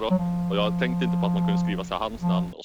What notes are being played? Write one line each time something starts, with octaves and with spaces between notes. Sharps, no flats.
F#3
F3
F3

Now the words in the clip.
då. Och jag tänkte inte på att man kunde skriva så hans namn och